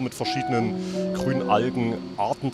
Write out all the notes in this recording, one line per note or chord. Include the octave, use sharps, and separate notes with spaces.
E4 F#5
F#3
F#3 D5
C5
C4
B4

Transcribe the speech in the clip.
mit verschiedenen Grünalgenarten